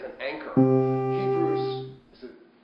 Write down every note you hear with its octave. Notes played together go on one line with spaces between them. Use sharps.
C3 G4